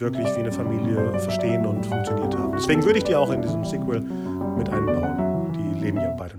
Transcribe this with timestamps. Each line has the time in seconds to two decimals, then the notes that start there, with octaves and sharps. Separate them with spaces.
0.04 C3
0.15 G3 E5
0.25 D5
0.36 G3
0.51 F#2
0.66 G3
0.81 B2
0.97 G2 C5
1.14 F#3 D5
1.28 F#3 E5
1.39 D5
1.44 F#3 E5
1.60 A2
1.76 G3
1.91 G2 F#5
2.07 G2 A4
2.22 C2 G4
2.33 F#4
2.37 C2
2.43 E4
2.53 C3 F#4
2.63 G4
2.69 E2
2.75 A4
2.85 F#2 A4
2.95 B4
3.01 G3 D5
3.15 G3 B4
3.26 E4
3.32 E2
3.37 D4
3.47 E3 E4
3.62 G3
3.78 C3
3.94 C3
4.10 F#3
4.25 F#2
4.41 G3
4.57 D2
4.72 D3 F#4
4.87 E2 D5
5.03 F#2 F#5
5.18 F#3 E5
5.34 E3
5.50 E3
5.66 F#2
5.81 F#2
5.96 B2 E5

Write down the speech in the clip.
wirklich wie eine Familie verstehen und funktioniert haben. Deswegen würde ich die auch in diesem Sequel mit einbauen. Die leben ja beide